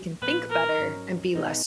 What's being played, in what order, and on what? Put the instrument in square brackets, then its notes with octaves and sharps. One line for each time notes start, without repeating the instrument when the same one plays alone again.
[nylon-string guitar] A#2 F3 B3 [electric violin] B4
[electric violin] A#4
[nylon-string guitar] G#2 F#3 C#4
B2 G#3 B3 D#4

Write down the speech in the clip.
can think better and be less